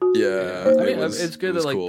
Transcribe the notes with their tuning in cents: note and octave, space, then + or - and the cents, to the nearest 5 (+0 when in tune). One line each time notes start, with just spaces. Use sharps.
F#4 -20 G#5 +40
A#3 +0 D#4 +5 C5 +15